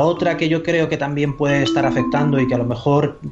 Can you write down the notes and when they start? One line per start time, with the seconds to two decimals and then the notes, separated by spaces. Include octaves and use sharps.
0.17 D4
1.49 E4
1.66 E4
1.83 B3
1.99 C4
2.16 B3
2.38 C4